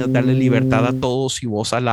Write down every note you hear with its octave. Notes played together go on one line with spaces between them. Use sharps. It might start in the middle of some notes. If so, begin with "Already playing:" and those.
Already playing: C3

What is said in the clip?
es darle libertad a todos y voz a,